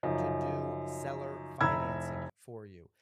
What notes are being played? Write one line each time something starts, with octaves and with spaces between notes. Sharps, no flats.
F#2 C#3 F3 D#4
F1 E4 A#5 B5 E6 G#6